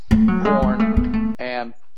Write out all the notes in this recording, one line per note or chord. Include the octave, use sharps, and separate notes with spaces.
A3
F#3
G#3
G#3
A3
B3
A3